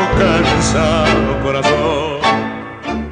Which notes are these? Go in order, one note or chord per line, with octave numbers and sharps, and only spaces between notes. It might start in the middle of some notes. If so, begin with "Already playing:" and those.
B1 G2 A3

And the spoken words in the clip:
cansado corazón.